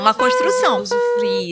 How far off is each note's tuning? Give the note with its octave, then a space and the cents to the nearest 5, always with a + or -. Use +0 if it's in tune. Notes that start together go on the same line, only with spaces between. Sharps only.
B4 +40
B4 -45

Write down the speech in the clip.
uma construção. Usufruir